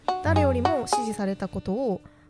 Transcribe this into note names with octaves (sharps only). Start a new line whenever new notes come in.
F#4
G#4
F#4
G#4